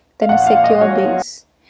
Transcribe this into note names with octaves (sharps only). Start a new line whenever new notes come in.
F5
A#1 F#5
A#2 F5
A#1 D#5
F#3 C#5